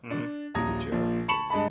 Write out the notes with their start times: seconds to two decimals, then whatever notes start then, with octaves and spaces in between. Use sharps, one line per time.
0.11 D4
0.54 D#1 A#1 A#5 D#6 G#6 A#6
0.92 A#1 A#2 F3
1.28 A5 B5 C#6 C#7 E7 F#7
1.50 G2 G#3 D#5 A5 B5